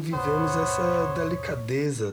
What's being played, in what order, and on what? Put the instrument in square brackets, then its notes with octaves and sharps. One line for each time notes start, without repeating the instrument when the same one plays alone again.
[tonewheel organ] D#2 G#2 B2 [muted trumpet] B3 [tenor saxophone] C5 [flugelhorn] C#5